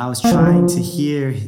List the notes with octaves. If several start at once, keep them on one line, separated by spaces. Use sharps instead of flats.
A#3
F3
E3
F3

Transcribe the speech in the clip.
I was trying to hear